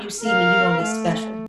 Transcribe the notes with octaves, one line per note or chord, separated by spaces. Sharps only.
A#4 F5
A3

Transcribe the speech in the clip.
you see me, you're gonna get special.